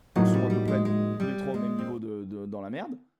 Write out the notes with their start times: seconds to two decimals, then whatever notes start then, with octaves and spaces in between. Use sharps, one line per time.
0.16 A2 F3 F#3 A#3 D#4 F#4
0.34 G3
0.50 G3
0.68 G#3
0.85 G#3
1.20 G3
1.54 G#3
1.79 C4